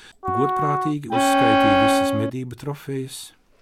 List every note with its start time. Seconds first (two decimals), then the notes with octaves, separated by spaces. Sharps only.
0.25 F#4
1.12 C#4 G5